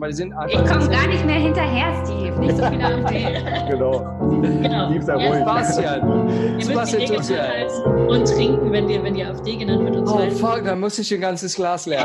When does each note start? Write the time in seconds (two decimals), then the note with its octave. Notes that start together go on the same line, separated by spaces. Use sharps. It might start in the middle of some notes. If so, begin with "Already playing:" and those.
Already playing: C#2
0.45 C5
0.53 F2 C3 E3 G3 B4
1.45 C5
2.36 C2 C3 E3 B4
2.82 B4
3.51 F5
4.20 D#2 D3 F#3 A3
4.64 F5
5.11 F#5
5.26 F5
5.41 F5
5.56 F5
6.01 A#2 F#3 A3 F5
7.39 D5
7.62 C5
7.84 C#2 C3 F3 G#3 A#4
8.14 A4
8.23 G#4
8.30 G4
8.76 F#4
9.68 A#2 F#3 A3 G4
9.80 B4
9.90 G4
10.02 G#4
10.14 G4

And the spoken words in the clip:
weil die sind einfach. Ich komme gar nicht mehr hinterher, Steve, nicht so viele AfD. genau. Genau. Steve, sei ruhig. Sebastian. Sebastian tut ja Und trinken, wenn die, wenn die AfD genannt wird. Und oh, fuck, dann muss ich ein ganzes Glas leeren.